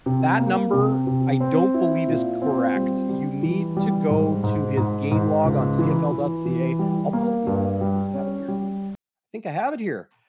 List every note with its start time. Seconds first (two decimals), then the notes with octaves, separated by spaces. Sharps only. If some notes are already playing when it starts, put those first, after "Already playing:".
0.06 C3
0.39 A#3
0.73 C3
1.07 C3
1.40 C4
1.74 E4
2.08 A#2
2.42 C4
2.76 G3
3.09 G3
3.43 E3
3.77 G3
4.10 G#2
4.44 G#2
4.77 G#2
5.11 G#2
5.44 C#2
5.79 E3
6.12 E3
6.46 E3
6.79 G3
7.13 A#3
7.47 G2
7.81 G3
8.14 C#4
8.48 G3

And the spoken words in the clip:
that number I don't believe is correct. You need to go to his game log on CFL.ca. I'll pull. You know what? I think I have it here. I think I have it here.